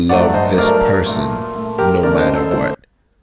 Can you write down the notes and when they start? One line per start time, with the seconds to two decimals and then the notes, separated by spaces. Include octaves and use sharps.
0.09 G2 F#3 A3 D5 F#5
0.34 C5 D#5
0.58 G2 F#3 A3 A#4 D5
1.06 A#2 A3
1.55 A#2 A3
1.78 G4 A#4
2.03 F#2 D3 A3 A#4 D5
2.19 C5 D#5
2.35 A4 C5
2.50 D3 A3 A4 C5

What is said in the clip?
love this person no matter what.